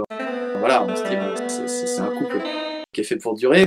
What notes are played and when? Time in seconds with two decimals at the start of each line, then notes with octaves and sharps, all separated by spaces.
0.10 A3
0.19 C4
0.26 B3
0.88 A3
1.04 G3
1.20 A3
1.35 B3
2.13 B3
2.24 B3
2.30 C4
2.39 E4
2.45 D#4